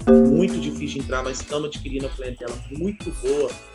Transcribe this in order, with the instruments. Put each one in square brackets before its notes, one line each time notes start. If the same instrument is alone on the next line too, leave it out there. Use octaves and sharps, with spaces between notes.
[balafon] A#3 G4 C5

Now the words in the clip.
Muito difícil de entrar, mas estamos adquirindo uma clientela muito boa